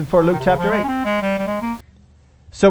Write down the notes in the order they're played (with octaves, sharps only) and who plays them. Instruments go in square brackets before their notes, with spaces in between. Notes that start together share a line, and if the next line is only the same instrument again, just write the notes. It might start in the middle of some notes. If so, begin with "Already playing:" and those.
[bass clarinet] F3
D#3
C3
C#3
F3
G#3
C#4
C4
G#3
G3
G3
G#3
A#3